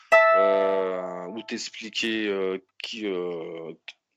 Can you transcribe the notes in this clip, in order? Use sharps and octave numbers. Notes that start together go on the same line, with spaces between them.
E5 A5 E6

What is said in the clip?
euh, où t'expliquais euh, qui euh,